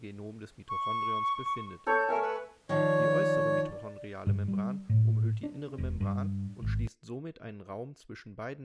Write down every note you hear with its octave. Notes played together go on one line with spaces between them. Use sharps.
C#6
A4 C#5 G6
A3 A#4 E5 G#5
B4
D#3 F3 C#5 D5
G2
G3
A2
D4
E1
G2
G#1